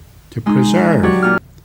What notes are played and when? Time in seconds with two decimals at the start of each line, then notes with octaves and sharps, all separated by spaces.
0.46 G#3 D#4
1.03 F#3 F#4 G4 C#5 D5
1.22 A#2 F6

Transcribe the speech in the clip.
to preserve,